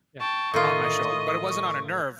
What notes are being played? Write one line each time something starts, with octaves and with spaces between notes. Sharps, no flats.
G5 A5 C#6
A2 D#3 F4 D#5 D#6
C#6